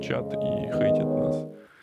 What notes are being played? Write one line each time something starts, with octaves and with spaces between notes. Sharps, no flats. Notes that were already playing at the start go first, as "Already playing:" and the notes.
Already playing: F2 C#3 G#3
D#5
D#2 D#3 G#3 B3 D#5
C#5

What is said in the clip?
чат и хейтит нас.